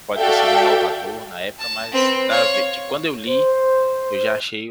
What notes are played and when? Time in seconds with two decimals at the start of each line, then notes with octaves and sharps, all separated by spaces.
0.17 F#4 A4 D5 E5 F5 G5
1.59 A5
1.92 C4 B4
2.30 C#5 F5
3.29 C5